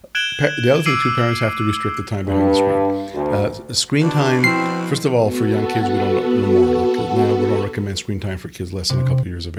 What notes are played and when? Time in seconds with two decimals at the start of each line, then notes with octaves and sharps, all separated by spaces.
0.15 F#6 G#6 D7 E7 F#7 G7
0.85 D6 E6 C7 D7 D#7 F#7
2.26 G2
3.13 D2
4.01 B2 D4
4.44 F3 C4 E4 C7
5.18 B3 F#4 A4
8.90 C3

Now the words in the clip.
the other thing too, parents have to restrict the time behind the screen. Uh, screen time, first of all, for young kids, we don't know, no more. Like now, we don't recommend screen time for kids less than a couple years of